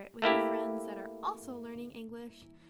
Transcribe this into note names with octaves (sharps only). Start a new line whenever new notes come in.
A3 A#3 E4 G4